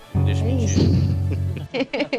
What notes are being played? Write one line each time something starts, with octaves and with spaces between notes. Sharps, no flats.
F#2 C#3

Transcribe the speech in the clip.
Não deixa É mentir.